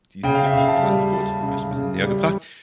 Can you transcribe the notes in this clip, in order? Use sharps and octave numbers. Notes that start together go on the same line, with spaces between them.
C#3 G5
F5
E5
C#3 F5
A5
G3
G3 A5
C#3
C#3
G3